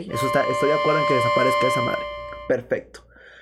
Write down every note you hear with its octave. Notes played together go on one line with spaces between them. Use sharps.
D5 C6